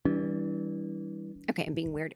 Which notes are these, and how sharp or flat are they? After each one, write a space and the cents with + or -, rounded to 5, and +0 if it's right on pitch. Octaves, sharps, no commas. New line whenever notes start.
E3 -30 G3 +0 D4 -45